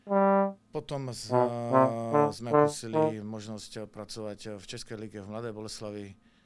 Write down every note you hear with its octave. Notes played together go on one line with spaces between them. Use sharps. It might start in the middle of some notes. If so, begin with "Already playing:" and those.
G3
B2
C3
D3
D3
D#3